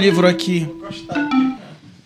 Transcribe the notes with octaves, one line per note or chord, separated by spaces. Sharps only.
E4
D4
C4